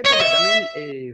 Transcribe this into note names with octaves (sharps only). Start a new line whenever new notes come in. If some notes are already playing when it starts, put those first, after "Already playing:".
C#5
D#5
E5